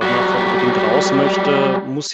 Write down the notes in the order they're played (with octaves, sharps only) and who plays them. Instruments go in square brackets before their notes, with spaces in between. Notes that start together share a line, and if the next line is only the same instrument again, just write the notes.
[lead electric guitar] F#3 G3